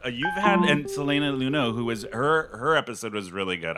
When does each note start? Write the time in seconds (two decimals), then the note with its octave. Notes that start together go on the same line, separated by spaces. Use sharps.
0.23 G#5 G6
0.43 F#3 G#3 F4 A5 C6
0.85 G4